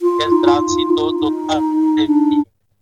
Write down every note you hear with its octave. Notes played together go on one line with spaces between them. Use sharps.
F4
D#4
F4
D#4
D#4
D4